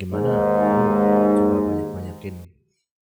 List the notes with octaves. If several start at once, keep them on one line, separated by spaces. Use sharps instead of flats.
D#2 G#2